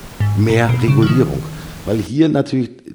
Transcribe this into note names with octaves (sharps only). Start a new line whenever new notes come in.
G#2
A#2
B2
C#3
F3
D#3